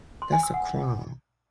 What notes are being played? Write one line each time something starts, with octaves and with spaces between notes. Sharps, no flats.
C6
G#5
E6
F#5